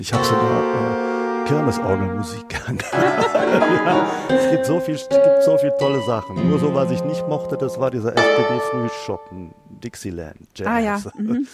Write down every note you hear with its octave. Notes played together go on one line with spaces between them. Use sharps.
A#3 F#4 G4 A4 C5
C#2 D4 F#4 E5 G#5 E6
E5 A5
A3 D4 E4 F#4 G4
F#3 A#3 F6
D#4 G#4 G#5 B5
E3 G3 D#4 F#4 A#4 C#5
C4
C#4
B5
F3 G#3 C4
A4 D5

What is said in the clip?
Ich habe sogar äh, Kirmesorgelmusik gehört. ja, es gibt so viel, es gibt so viel tolle Sachen. Nur so, was ich nicht mochte, das war dieser SPD-Frühschoppen Dixieland Jazz. Ah ja, mhm.